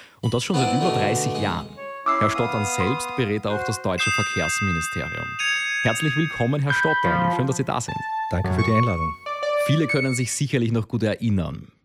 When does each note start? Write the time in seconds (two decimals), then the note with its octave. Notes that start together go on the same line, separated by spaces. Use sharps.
0.24 B5
0.54 B3 C4 D4 E4
0.80 B2 D3 A3
1.35 G#3
1.77 C#5
2.06 C#4 E4 D6 E6 C7
2.34 B3 F5 D#6
2.80 C6
3.49 F#4 C5
3.98 D#6 G6 C7 E7
5.39 G#6 C#7 D#7 F7
6.70 B5 G6
7.04 F3
7.89 A5
8.44 F#2
8.58 C#6
9.26 D5
9.43 D5
9.89 C#7